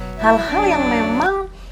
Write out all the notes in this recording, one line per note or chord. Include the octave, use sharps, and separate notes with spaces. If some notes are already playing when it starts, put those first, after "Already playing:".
Already playing: B2 F#3
E4 E5
E2 C#3 F#3 D4 D5